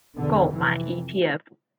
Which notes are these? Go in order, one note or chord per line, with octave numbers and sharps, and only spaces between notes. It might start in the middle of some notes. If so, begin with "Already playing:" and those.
E2 B2 D3
F2 C3 E3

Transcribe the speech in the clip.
购买 ETF。